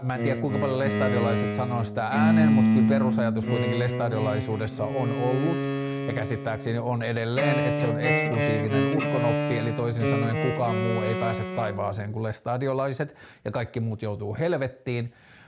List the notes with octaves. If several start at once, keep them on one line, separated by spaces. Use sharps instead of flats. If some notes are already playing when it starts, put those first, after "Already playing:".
A#2
G#2
G#2
A2
B2
C3
C#3
D3
D#3
D3
C#3
D3
C#3
D#3
F#3